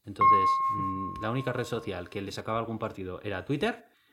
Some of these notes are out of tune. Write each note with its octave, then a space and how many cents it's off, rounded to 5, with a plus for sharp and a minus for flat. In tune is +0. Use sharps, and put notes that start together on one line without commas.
C6 +45